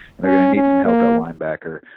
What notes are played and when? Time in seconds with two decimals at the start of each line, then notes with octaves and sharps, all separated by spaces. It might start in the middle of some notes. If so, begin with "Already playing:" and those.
0.24 C#4
0.55 C#4
0.85 A#3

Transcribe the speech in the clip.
and they're going to need some help at linebacker